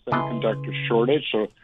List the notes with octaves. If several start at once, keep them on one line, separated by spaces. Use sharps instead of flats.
C#3 E3 G#3 A4 B4 C6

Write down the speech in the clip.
semiconductor shortage, so